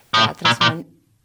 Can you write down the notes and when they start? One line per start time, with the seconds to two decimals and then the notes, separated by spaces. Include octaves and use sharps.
0.14 A2
0.45 A#2
0.61 A#2